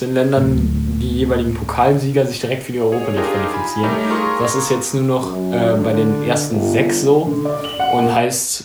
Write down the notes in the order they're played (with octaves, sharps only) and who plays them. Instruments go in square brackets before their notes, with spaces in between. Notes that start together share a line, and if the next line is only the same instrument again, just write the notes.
[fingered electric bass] D1 A2
[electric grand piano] G#4 C#5
D4 D#4 F4 G4 G#4 A#4
G#5 B5
G3 A3 D#4 G4 A#4 C#5
F4 G#4 A#4 A#5 C6 C#6
[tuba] F#2
D3
G1
[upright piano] D3
D5
F#7
F#5
A#2